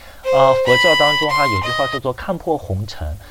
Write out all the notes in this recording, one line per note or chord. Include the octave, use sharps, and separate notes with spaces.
C5
B5
C6
D#5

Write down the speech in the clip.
啊，佛教当中哈有句话叫做“看破红尘”。